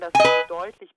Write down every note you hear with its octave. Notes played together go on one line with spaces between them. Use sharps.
B4 D#5 G#5